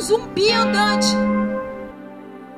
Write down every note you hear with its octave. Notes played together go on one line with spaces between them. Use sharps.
G#3 G#4 C5